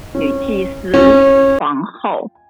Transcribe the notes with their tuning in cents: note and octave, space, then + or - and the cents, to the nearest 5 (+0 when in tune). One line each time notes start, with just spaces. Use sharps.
C#4 -20
C#4 -25